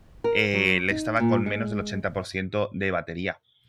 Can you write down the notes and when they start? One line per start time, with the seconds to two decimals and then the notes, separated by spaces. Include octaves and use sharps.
0.24 A#4
0.54 F#3
0.91 D#4
1.20 A#2
1.46 G#3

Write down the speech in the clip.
Eh, le estaba con menos del 80% de batería.